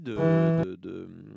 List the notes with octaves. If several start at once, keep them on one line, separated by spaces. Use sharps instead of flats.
E3